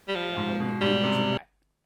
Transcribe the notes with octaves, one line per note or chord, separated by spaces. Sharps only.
G3
F3
G#2
B2
G#2 G3
C3